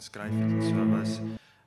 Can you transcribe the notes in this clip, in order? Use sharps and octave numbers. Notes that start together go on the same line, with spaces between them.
A2 E3